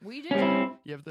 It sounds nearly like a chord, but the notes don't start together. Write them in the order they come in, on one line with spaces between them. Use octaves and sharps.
C#4 G3 C4 E4